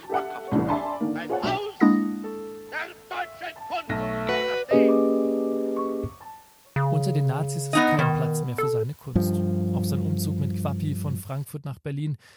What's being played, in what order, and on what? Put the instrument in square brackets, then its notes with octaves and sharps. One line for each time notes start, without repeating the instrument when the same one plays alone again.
[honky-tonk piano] G4 A4 E5 F#5
C2 A2 C#3 E3
D5 E5 G#5 A5 B5 C6
D3 D#3 A#3
F4 G#4 C5 C#5 F#5
B1 F#4 E5 G5 B6
[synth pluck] G#3 A#3 D4 E4 D#6 A#6
[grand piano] B1 A#6 [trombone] A3
[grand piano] F#4 F#5 [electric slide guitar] B4
[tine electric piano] A#3 C#4 G4 G#4 B4 D#5
[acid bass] C#3
[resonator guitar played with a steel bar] B3 D#4 D#5
[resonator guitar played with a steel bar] B2 [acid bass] D#3
[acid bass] A4
[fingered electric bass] G2 F3